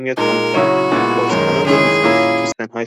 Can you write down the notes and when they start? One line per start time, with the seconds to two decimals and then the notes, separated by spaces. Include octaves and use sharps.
0.17 A#2 G#3 D#4 A#4
0.54 C#3 F#3 C#4 E4 F#4
0.91 A#2 G#3 B3 E4
1.29 F#2 D#3 G#3 C#4 A#4
1.66 D#3 G#3 C#4 E4 G#4
2.03 A#2 A#3 C#4 E4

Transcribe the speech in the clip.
میاد پایین تر بازیکن ها نمی‌خوان تو سنهای